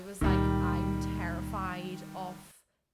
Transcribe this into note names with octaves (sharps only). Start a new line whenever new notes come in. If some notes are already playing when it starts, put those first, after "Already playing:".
C#2 A#2 D#3 G3